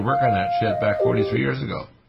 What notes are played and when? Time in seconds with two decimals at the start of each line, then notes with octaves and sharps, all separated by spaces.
0.08 F5
0.65 F5
0.70 D#5
1.00 G4
1.15 G4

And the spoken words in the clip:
work on that shit back 43 years ago